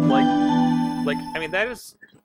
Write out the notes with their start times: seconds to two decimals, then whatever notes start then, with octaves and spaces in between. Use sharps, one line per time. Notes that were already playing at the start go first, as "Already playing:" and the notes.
Already playing: E3 B3 D4
0.10 G5
0.30 G5
0.49 A5